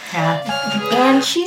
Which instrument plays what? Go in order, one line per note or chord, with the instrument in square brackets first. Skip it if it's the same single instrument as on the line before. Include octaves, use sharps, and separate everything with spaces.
[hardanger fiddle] D5 F5
[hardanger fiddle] C#5 [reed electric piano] G#5 [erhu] F6
[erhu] G#4 [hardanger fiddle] B4